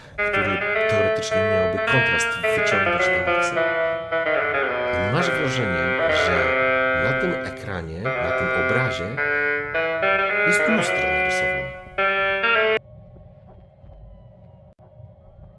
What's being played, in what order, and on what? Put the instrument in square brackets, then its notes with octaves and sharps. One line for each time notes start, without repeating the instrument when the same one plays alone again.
[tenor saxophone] G#3
G3
F#3
G3
G#3
A3
A3
A3
A#3
A3
G#3
G3
F3
F#3
F3
E3
E3
D#3
C#3
D3
C#3
C3
B2
C#3
C3
E3
D#3
D3
C#3
C3
C3
B2
C3
D3
E3
G3
G3
G#3
D#3
E3
F3
F#3
G3
A#3
A3